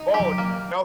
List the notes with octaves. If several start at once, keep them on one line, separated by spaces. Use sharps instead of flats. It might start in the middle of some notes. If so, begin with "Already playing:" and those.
Already playing: D#4
G4
F3
F#3
A#3